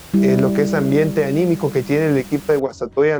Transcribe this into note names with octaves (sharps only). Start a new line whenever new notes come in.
G3 E4